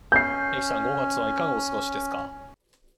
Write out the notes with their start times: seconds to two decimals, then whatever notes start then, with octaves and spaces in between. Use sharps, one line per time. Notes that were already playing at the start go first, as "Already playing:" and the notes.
0.12 C#4 G6 C7